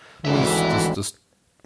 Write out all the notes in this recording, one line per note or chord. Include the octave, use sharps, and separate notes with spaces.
G#1 D2 E3 E5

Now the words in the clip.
das, das, das